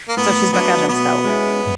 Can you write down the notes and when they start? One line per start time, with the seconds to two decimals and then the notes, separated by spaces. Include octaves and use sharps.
0.08 A#3
0.17 A2 B3
0.53 F#3 A3 B3 D4
0.88 B2 B3
1.24 G#3 C#4 E4